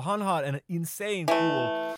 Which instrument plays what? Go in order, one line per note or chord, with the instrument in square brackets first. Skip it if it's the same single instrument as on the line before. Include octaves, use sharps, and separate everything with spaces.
[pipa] E3 A3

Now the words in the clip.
han har en insane cool